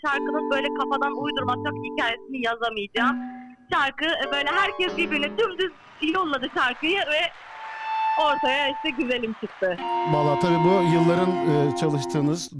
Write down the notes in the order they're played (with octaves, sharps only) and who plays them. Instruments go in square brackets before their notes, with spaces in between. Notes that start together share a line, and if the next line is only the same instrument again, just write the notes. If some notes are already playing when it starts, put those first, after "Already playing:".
[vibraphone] B3 D4 G4 A4 A5 B5
[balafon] B3
[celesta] G4 A4 D5 [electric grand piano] F5 C#6 [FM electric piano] G6
[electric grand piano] G#5 C6 C#6
[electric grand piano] F#2 [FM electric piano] G#3 D4 F#4
[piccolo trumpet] A5
[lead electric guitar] C4 A#5 [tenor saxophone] F4